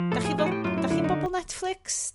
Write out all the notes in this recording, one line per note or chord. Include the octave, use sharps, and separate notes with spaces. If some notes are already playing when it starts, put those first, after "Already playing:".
Already playing: F3
A2 A4
G#4
A2 G#4
F#4
G4
F#2 F4
E4
D3 E4
D#4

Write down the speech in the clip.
Da chi fel Da chi'n bobl Netflix?